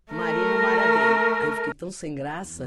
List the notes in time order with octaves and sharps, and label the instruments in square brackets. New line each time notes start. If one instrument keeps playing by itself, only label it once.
[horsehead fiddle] A3 A#4